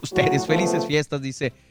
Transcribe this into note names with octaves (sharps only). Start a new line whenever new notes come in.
A2 F#3 F#4
C#3 F3 A3 B3 F4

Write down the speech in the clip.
ustedes. Felices fiestas, dice